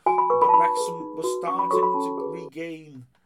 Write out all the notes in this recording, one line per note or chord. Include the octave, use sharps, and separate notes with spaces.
F#4 G#5
B5
B4 C#6
B5
A5
D#4 B5
G#4 B4
D#4
F#4 B4
C#4 C#6
B5
F#4 A4 C#5 C#6
B5
C#4 A5
G#4 B4